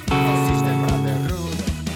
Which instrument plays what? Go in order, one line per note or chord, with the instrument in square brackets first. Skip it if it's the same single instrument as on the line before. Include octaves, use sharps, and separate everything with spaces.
[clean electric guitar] C#3 F#4 A4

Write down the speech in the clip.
for System Brotherhood.